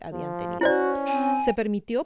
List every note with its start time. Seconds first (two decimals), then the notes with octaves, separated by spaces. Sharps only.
0.13 F3
0.61 C#4 E4 F#4 C5 D5
1.07 C4 G#5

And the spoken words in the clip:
habían tenido. Se permitió